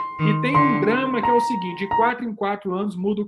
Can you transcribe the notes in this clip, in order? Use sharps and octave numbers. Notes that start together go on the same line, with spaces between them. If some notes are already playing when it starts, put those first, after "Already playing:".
Already playing: C6
D#3
D3 C6
A#5
A#5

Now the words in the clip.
E tem um drama que é o seguinte: de quatro em quatro anos muda o